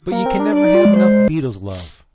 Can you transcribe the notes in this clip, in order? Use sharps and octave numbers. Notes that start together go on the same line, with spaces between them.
A#3 A#4
C4
D4
D4 D5
D#4
F4
G#3
G#3 C5